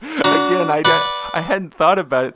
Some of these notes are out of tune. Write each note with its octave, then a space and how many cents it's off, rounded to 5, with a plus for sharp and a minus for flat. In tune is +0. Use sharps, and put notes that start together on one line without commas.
D4 -30 F#4 +0 A#5 +10
B4 -10 D5 +0 F#5 -10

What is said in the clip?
again, I I hadn't thought about it.